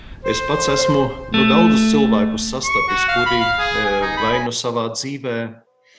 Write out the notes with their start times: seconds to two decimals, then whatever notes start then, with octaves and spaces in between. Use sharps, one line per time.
0.25 C5
1.34 A3
2.64 C#6
2.88 F#4
3.08 F5
3.26 B5
3.40 F5
3.59 G#4
3.85 G#5
4.02 D#4
4.17 B5
4.32 G#5